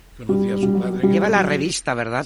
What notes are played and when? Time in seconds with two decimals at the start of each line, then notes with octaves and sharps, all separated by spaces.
0.29 G3
0.63 G3
0.74 F#3
1.03 G3
1.33 F#3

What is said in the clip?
Conocía a su padre. que lleva la también- revista, ¿verdad?